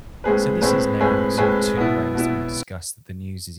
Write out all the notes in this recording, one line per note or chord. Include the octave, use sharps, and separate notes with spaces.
A2 G#3 C4 G#4 B4
A2 G#3 C4 G#4 B4
A2 G#3 C4 G#4 B4
A2 G#3 C4 G#4 B4
B2 B3 E4
B2 B3 E4